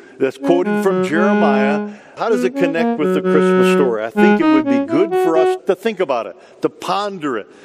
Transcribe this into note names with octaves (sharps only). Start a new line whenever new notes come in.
C#4
G#3
F#3
G#3
B3
C#4
A#3
F#3
F#3
G#3
D#4
C#4
E4
F#4
F#4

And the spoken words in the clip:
that's quoted from Jeremiah, how does it connect with the Christmas story? I think it would be good for us to think about it, to ponder it,